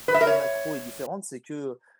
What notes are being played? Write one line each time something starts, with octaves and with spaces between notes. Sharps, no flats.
B4
E5
A#4
C#5